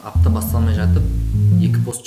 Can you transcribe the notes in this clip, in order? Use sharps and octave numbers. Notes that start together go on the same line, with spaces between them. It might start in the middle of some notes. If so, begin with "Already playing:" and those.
E2
A3
F1
F2
A1
G#2
F3
A#2